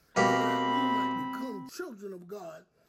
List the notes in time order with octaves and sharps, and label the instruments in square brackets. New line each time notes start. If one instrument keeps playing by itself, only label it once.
[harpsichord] B2 A#3 G4 [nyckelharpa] C4 B5